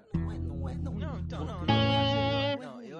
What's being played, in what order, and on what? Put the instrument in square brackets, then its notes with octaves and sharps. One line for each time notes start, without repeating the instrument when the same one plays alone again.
[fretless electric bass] F1 E2 E3
[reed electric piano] A2 G#5 [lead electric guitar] C#4